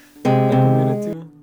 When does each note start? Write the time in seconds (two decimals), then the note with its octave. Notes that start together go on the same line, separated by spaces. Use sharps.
0.25 C3 G#3
0.52 C3